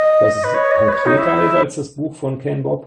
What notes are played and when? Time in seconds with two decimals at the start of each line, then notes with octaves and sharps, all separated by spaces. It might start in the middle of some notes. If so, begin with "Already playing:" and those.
Already playing: D#5
0.43 B4
0.54 C#5
0.71 D#5
0.75 C#5
0.88 B4
0.92 C#5
1.05 D#4
1.18 E4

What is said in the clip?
dass es konkreter ist als das Buch von Ken Bob.